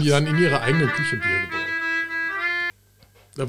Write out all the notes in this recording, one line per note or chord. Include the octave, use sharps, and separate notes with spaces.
D4
E4
D4
E4
G4
D4
E4
F4
E4
E4
E4
E4
G4
F4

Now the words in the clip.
die dann in ihrer eigenen Küche Bier gebraut. Da